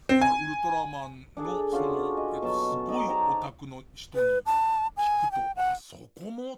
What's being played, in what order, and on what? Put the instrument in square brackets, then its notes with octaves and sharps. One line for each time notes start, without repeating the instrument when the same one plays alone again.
[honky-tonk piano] C4
G#5
[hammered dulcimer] D4 G#4 A4
C#4 D4 F4 F#4
D#5
B2 F#3 A5
D#4 D5 A#5
C5 G5 A5 A#5
[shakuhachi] B4
A5
G#5
G5
F#5